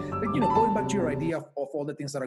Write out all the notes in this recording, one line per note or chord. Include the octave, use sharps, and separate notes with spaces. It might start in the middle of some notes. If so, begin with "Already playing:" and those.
Already playing: G2 D3 F#3 D6
G2 E6
D6
D3 F#3
A5
B5
E2 A5
C3 F#3
E2